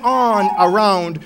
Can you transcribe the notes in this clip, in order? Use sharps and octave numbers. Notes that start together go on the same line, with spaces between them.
A#5
A#5
G#5
F#5
G#5